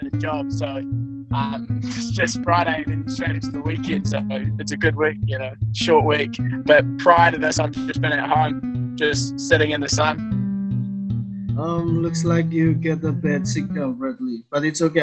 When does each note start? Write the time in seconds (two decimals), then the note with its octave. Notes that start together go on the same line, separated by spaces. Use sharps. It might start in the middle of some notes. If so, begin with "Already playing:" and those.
0.02 C#4
0.13 A2 D4
0.32 C#4
0.52 A2
0.91 A#2
1.31 A#2 B3
1.41 A3
1.50 A#3
1.69 A2 B3
1.83 B3
1.96 A#3
2.10 A2
2.16 A3
2.22 A#3
2.35 B3
2.47 A2 D4
2.57 C#4
2.68 C4
2.78 D4
2.87 A2 C#4
3.07 C4
3.18 C4
3.26 A2 C#4
3.43 C4
3.54 C#4
3.65 A2 D4
3.78 C4
3.87 F#3
3.92 G3
4.04 A2 G#3
4.44 A2
4.83 A2
5.22 A2
5.61 A2
5.81 A#3
6.00 A2
6.39 B2 B3
6.52 C4
6.66 C#4
6.79 B2 C#4
7.17 A#2 C4
7.38 C4
7.56 A#2 D4
7.77 C4
7.96 B2 C#4
8.35 B2 B3
8.49 C4
8.63 B3
8.74 B2
9.13 B2 C#4
9.52 A2
9.92 A2 C4
10.05 A#3
10.18 A3
10.31 B2 G3
10.71 B2
11.10 A#2
11.48 A#2
11.78 E3
11.88 A#2 D#3
12.07 E3
12.26 A#2
12.66 B2
13.04 B2 F3
13.25 F#3
13.44 B2 G#3
13.57 G3
13.70 F#3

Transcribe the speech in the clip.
job, so um, it's just Friday and then straight into the weekend. So it's a good week, you know, short week. But prior to this, I've just been at home, just sitting in the sun. Um, looks like you get a bad signal, Bradley, but it's okay.